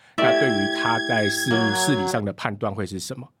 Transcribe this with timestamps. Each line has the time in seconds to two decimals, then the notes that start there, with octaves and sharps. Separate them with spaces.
0.18 A3 E4 G4 D5 E5 G#6
1.51 F#3 A#3